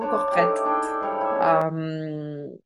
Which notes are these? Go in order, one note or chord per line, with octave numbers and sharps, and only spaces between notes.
D4 C5 C#5
A3 D#4 E4 G4
D4 E4 G#4 G5
G#2 G3 C#5
E4 E5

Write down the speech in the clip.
encore prête. Euh,